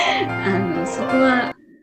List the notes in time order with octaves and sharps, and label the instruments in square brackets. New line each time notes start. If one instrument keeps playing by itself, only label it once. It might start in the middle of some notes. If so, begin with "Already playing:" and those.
[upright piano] F2 G4 G5
F3 F4 F5
F2
F2 C4 C5
A#4
C5
C3 D5
F4 F5
F2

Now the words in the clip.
うんあの、そこは